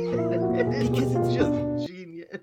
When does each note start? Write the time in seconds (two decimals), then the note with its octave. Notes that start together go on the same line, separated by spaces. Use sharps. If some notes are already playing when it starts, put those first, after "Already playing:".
Already playing: F3 A#4
0.12 A#2
0.18 E4
0.30 F3
0.42 F#4
0.48 A#2
0.67 B2 G#4
0.85 B2
0.91 G4
1.03 B2
1.15 F4
1.22 B2
1.40 B2 D4
1.58 B2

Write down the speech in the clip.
because it's just genius.